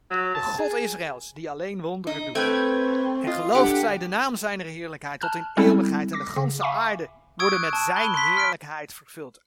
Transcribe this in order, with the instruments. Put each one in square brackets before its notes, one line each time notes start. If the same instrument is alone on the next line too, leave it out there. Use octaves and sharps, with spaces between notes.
[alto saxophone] F#3
A5
G#4
[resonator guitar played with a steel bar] D#4
[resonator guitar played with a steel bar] A3 [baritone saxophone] C4 [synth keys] B4 G5 G#6
[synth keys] F4 D#5
[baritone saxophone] D3 [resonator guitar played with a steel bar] G4 [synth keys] F#5
[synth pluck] A5 F6 F#6
G3 G#3 C4 C#4 E4 A4
D6 A#6
C#3
E5 F5 G#5 B5 C#6 D6
[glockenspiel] C#6 D#6 E6 G#6 D7
F#6
A5
B5 F#6 G7
C6 F#6 B6
F6 B6 D7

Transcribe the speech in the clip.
de God Israëls, die alleen wonderen doet. En geloofd zij de naam zijner heerlijkheid tot in eeuwigheid en de ganse aarde worden met zijn heerlijkheid vervuld.